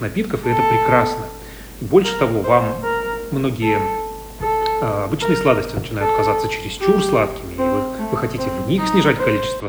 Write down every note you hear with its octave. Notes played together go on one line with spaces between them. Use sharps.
A4
A#4
C5
A#4
A4
A4
A#4
A4
G4
C4
A3
C4
D#4
C5